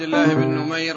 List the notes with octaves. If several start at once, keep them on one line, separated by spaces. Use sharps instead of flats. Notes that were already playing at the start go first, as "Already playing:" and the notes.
D4
D#3
C3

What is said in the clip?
الله بن نمير